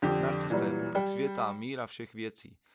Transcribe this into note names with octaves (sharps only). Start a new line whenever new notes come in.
F2 D3 D4 G4
A#2 E3 F#3 G3
G3 G5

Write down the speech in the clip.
Narcista je pupek svieta a míra všech věcí.